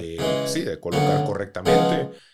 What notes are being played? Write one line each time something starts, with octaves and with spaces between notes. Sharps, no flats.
C#3 E3 G#3
D2 C#3 F#3 B3
C#2 C#3 F3 G#3 B3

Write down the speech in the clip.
sí, de colocar correctamente.